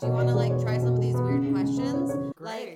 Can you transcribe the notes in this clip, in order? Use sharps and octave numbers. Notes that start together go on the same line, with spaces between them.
B2 C#5
B2 D5
G#3 D5
B3 C#5
B2
B2
G#3
B3
C#3
C#3
G#3
B3
C#3 C#5
C#3 C#5